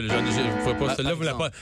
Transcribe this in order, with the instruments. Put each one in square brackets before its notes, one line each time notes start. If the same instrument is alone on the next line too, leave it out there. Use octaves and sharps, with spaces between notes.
[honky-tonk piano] B1 F#4 C#7 [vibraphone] A3 D#4 B4 [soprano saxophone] B3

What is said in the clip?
là, J'en ai, vous pouvez pas, par vous pas.